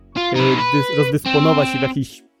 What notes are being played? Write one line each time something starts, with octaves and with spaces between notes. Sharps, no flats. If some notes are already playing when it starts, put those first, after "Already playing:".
F4
D#4 B4
B4
C4